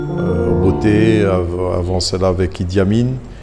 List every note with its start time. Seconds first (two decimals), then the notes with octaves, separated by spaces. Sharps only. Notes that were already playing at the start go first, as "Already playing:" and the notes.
Already playing: D3 F4
0.09 F3
0.18 F4
0.28 A#3
0.47 D2
0.64 D3
0.84 F3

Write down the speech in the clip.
Obote, avant cela avec Idi Amin.